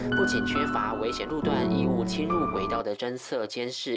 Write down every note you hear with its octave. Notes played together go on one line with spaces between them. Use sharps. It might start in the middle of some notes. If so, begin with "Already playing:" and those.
Already playing: B2 G#3 B3
F#6
E6
A2 F#3 A3
D6